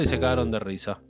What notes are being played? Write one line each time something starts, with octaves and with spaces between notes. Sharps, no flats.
E2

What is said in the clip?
y se cagaron de risa.